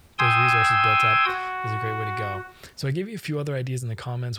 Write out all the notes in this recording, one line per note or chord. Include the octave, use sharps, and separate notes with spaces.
G5 G#5 C6 D#6 E6 G#6
F#4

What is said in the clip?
those resources built up is a great way to go. So I gave you a few other ideas in the comments.